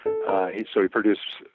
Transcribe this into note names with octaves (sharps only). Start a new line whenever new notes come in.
A4
A#4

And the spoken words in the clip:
Uh, he, so he produced